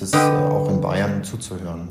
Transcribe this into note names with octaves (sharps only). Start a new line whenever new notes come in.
D3 B3 D#5 G5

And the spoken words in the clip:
es äh, auch in Bayern zuzuhören.